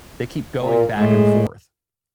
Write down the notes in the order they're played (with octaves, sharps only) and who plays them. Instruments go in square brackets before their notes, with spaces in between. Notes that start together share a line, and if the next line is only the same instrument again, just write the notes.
[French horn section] A#2
[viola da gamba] A2 [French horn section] G#3